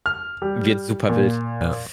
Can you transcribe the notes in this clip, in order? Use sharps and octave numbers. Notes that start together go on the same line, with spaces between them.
F6
G3
A#2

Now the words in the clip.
Wird super wild. Ja.